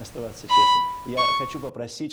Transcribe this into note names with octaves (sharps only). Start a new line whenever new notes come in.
B5
C#6